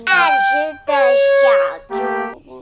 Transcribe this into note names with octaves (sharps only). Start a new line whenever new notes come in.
G5
C#5
A3 A#3 G4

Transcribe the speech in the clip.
爱吃的小猪。